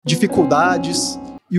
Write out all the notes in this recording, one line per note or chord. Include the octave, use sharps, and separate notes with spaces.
F3 B3
C#4
B1 C4
B1 C#4
B1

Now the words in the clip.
dificuldades e